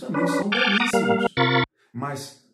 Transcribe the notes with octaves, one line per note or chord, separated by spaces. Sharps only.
C#4 D4 B4
F#5 G#5 A5 D6 F6 G6
F#5 A#5 D6 D#6
G3 A#3 F5
C3 F4 A#4 B5 C#6 A6